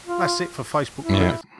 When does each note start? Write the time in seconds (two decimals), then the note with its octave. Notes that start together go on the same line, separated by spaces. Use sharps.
0.06 F4
1.03 E4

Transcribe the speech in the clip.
that's it for Facebook, Yeah. Twitter,